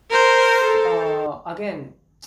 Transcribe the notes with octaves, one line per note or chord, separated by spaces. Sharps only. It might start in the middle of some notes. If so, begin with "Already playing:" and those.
A#4 C5
A4